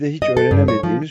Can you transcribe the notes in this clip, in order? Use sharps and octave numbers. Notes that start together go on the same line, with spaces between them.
D#5
A4
G2
C#5
F3